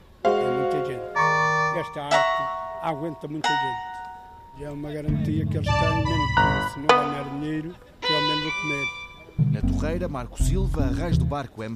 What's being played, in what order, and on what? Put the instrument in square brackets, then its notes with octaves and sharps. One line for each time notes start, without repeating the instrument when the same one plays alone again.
[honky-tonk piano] G#3 F5 [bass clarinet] F#4 [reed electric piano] C5
[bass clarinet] D#3 [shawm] D5 [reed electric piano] A#5 C#6
[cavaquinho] E5 F#5 A#5 C#6
F#5 A#5
[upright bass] F2 G#2 [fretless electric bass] D3 A3
[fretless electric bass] C#2 A2 C3 [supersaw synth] D5 A5
[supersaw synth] B5
[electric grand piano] G1 A#5 F#6
[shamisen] B3
[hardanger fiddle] B4 B5
D6
[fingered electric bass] B2 D3 D#3 G3
F#1 F#2 A#3 C4
F1 B1 C3
D#1 A2 C4 C#4
D#2 C3 E3